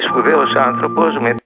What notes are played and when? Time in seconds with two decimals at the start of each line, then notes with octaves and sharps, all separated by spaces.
0.08 F3 D6
0.21 A3 D#6
0.34 D6
0.43 A#2
0.61 A#2
0.78 F3
0.96 A3
1.13 A#2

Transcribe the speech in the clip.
σπουδαίος άνθρωπος, με